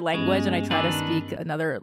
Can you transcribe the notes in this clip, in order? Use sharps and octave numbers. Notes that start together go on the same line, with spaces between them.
G2 G#3 B3 C#4
D#3 D4 B4 G#5 D6 E6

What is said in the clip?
language and I try to speak another